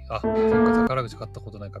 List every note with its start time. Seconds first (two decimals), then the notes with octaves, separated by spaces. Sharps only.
0.24 A3
0.52 A#3